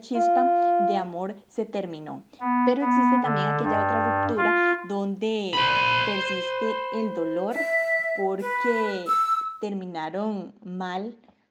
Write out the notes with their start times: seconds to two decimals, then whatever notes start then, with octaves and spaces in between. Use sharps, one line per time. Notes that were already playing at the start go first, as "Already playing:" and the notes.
0.15 F4
2.40 B3
2.81 B3
3.23 D3
3.63 G2
4.37 F4
5.53 C5 B5
7.52 E5
8.41 B4
9.07 E6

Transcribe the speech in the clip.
chispa de amor se terminó. Pero existe también aquella otra ruptura donde persiste el dolor porque terminaron mal